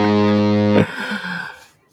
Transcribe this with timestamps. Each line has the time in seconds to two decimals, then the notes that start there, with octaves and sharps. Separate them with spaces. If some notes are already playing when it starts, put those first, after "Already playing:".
Already playing: G#2